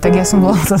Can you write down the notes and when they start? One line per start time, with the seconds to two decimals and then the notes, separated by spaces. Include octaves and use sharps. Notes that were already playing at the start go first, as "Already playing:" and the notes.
0.04 C#2 G#4
0.33 C#3 F#3